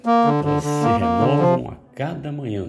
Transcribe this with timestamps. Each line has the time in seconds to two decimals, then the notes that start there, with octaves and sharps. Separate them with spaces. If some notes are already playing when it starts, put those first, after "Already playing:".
0.06 A#3
0.25 D3
0.44 D3
0.63 D3
0.82 A#3
1.01 A#3
1.20 D3
1.40 F3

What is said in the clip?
elas se renovam a cada manhã.